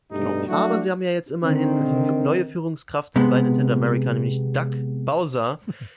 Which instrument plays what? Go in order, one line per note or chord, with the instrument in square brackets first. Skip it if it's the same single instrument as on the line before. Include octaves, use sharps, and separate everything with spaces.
[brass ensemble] G2 B2 G3 A3 D#4
F#3 A3 D4 E4 F#4
D3 D#3 C4
[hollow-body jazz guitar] C3 G#3 B3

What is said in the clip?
glaube ich. Aber sie haben ja jetzt immerhin die neue Führungskraft bei Nintendo America, nämlich Doug Bowser.